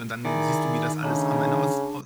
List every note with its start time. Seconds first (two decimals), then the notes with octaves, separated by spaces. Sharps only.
0.25 D#3 E4 G#4 A#4 D5 A#5
1.02 C#3 A3 D4 D#4 G#4 A5